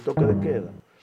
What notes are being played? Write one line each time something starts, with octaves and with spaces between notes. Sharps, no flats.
D#3
A2
G2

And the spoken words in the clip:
toque de queda,